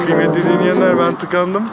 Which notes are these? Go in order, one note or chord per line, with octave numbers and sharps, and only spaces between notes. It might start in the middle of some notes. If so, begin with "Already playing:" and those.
Already playing: F3
A3 D4 G4 B4
D#3
F#3 A#3 D4 F4
G#3
B3 E4
C3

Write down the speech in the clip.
Kıymetli dinleyenler ben tıkandım.